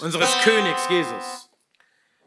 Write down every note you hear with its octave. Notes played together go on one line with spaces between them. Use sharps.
B3 C4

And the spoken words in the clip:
unseres Königs Jesus.